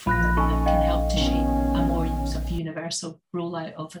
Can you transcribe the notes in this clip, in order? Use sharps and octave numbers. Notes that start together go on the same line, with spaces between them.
A#1 F4 B5 F#6 A#6
C#4 D#4 A4 G#5 C#6
D#5 F5 G5
B2 D#3 C#4